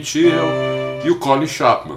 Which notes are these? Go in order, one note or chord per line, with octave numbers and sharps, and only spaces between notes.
C3 E4 D5